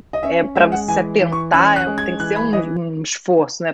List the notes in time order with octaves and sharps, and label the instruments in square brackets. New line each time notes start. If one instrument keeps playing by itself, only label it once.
[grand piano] D#5
C#4 E5
G#3 E5
F#5
E3 G#5
E3
C#6
C#4 E6
F#6
G#3
G#6
E3 F#6
B5
E3 D#5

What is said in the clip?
é para você se atentar é, tem que ser um, um, esforço, né?